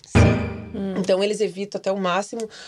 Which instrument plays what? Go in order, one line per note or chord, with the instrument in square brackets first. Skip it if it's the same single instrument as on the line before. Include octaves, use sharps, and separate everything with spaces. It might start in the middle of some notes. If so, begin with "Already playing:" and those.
[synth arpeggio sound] E2 A2 D#3 G3 D7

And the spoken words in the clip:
Sim. Então eles evitam até o máximo